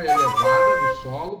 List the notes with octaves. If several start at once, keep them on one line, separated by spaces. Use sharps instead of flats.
F#5
D#6
B5
D6
C5